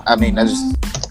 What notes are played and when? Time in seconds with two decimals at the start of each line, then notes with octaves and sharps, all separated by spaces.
0.09 A#3
0.14 A3
0.24 G3
0.33 A3
0.44 C4
0.54 C4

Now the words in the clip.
I mean, I just